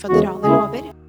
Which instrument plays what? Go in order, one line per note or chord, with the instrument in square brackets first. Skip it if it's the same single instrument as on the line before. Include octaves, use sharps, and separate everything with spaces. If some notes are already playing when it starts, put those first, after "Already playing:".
[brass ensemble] E2 C#3 G#3 [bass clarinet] F#4
[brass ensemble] C#3 G#3 E4 [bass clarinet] G#4